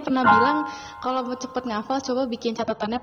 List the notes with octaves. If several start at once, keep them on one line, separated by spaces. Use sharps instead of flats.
G#5 A#5 C6 F6 F#6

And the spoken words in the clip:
pernah bilang kalau mau cepet ngafal coba bikin catatannya